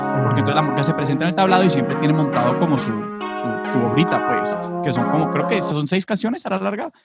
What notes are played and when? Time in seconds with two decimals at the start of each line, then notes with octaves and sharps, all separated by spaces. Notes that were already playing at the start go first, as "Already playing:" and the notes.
Already playing: C#3 G#3 D#4 F#4
0.14 C#3
0.58 G#3 D#4 F#4
1.01 D#3
1.46 F#3 A#3 C#4
1.90 D#3
2.33 F#3 A#3 C#4
2.77 G#3
3.21 D#4 F#4
3.65 G#3
4.08 D#4 F#4
4.52 F3
4.96 G#3 C#4
5.39 F3